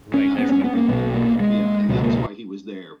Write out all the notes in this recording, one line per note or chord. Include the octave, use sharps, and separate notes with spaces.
C#4
B3
C#4
B3
A#3
B1 B2 B3
A#3
G#3
C#2 B2 F#3
A#3